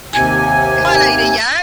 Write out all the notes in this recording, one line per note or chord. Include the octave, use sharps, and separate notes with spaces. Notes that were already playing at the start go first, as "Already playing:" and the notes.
D#2 C3 G#5